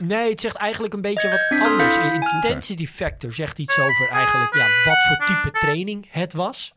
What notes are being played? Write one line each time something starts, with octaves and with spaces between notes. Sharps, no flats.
D#5 G#6 C#7
G6 G#6
C4 D4 B6
A4 C6 D#6 F6
E4 F5 G6 B6 C#7
G#5 F6
C#5
B5
G#4
B4
F#5
D4
A4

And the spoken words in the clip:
Nee, het zegt eigenlijk een beetje wat anders. Intensity factor zegt iets over eigenlijk ja, wat voor type training het was.